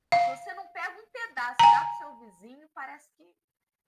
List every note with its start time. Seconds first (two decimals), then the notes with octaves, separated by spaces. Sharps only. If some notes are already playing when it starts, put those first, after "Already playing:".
0.12 F5
1.59 G#5 A#5